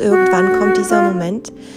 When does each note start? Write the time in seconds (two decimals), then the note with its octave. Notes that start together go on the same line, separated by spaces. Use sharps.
0.10 F#4
0.89 F4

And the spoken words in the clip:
irgendwann kommt dieser Moment,